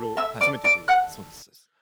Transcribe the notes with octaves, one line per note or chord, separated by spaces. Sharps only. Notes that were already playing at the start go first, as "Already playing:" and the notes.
Already playing: A4
E5 E6
D5 D6
D5 D6
F#5 F#6